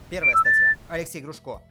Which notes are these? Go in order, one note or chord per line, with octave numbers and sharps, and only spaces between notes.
D7
E6
A6